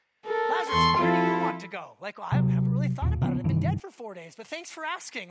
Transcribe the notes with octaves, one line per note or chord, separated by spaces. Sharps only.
A4 A#4
E2 A4 C6 C#6
F3 C4 E4 F4 A4
C3 F#3
D#2 A#2
A#2 C#3 F3 B3
G2 C3 D#3 E3